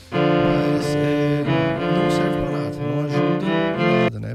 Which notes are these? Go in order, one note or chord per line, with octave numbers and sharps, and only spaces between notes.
D3 F3
D3
C#3 E3
D3 F3
D3
D3
D3 F3
E3 G3
F3 A3